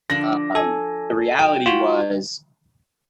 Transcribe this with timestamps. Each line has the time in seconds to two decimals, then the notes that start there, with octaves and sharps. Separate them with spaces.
0.10 D3 F3 D4 A#6
0.55 A4 G#5
1.39 F#3 G5
1.66 F4 F#4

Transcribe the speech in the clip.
Um, the reality was,